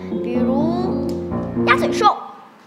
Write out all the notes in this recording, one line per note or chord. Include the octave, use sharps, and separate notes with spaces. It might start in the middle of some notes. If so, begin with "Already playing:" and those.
Already playing: F#2
F3 A3
F2 A#3
C#3 A#3
C4
F2
C#4
F3
A#1
A#2
A#1